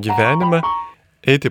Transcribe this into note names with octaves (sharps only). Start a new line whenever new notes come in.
F#5 A#5
A#5 C#6
G5 B5
A#5 C#6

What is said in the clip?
gyvenimą, eiti